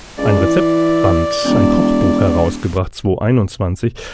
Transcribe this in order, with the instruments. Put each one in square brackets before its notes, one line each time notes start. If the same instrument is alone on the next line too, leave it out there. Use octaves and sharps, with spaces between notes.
[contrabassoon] C#2 [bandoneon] D5
[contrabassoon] E3
E1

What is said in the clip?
ein Rezeptband, ein Kochbuch herausgebracht, 2021,